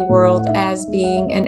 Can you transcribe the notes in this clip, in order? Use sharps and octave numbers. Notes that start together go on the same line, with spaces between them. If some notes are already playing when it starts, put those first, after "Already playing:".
Already playing: F#5
A2
F#5
D#4 E5
G#3
F#5
E5
D#5